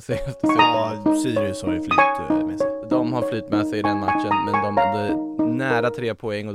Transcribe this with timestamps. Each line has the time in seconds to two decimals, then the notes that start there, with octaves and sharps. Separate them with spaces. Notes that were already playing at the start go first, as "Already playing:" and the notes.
0.12 C#5
0.44 D#4
0.49 C#6
0.59 A#5 D#6
0.74 C#5
1.06 D#4
1.36 C#5
1.67 D#4
1.91 D#6
1.98 C#5 G#5 C#6
2.30 D#4
2.60 C#5
2.91 D#4
3.22 C#5
3.53 D#4
3.84 D#4 G#5 C#6
4.08 G#5 C#6
4.15 D#4
4.31 A#5 D#6
4.47 A#4
4.54 G#5 C#6
4.77 C#5 F5 A#5
5.09 D#4
5.39 D#4
5.71 A#4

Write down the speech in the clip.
sägas dessutom Ja, också. Sirius har ju flyt eh, med sig. De har flyt med sig i den matchen, men de, de nära tre poäng och